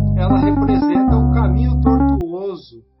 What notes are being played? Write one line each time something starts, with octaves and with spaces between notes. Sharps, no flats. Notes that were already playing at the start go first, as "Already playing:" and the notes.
Already playing: G1 G2 D3 G#3
C4
D4
C#4
C4
D4
C4
C#2 C#3 B3
C4
C#4